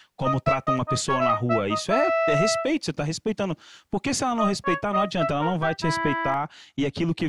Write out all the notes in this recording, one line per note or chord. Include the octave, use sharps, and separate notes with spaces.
D#5
E5
D#5
D#5
C#5
E5
D#5
E5
D#5
E5
D#5
C#5
D#5
E5
A#4
G4
E4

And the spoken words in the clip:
como trata uma pessoa na rua. Isso é, é respeito, você está respeitando. Porque se ela não respeitar, não adianta, ela não vai te respeitar e aquilo que